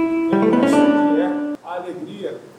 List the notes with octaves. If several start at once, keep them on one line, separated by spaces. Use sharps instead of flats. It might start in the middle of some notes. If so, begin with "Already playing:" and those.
Already playing: E4
G3
A3
B3
C#4
D4